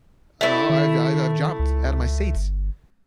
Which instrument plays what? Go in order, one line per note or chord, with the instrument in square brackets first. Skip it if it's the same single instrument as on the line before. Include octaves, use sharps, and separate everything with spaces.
[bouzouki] A3 E4
[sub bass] D#3
C#2
G1